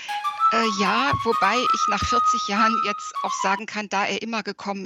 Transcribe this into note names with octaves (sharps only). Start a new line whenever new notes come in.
G#5
D6
E6
C#6
C6
C#6
C#6
C#6
D#6
D6
D#6
E6
D#6
D#6
E6
D#6
C#6
C6
B5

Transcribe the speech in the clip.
Äh, ja, wobei ich nach 40 Jahren jetzt auch sagen kann, da er immer gekommen